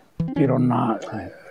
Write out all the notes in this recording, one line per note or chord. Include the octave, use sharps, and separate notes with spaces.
E3
C4
C#4
D#3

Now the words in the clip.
いろんなはい。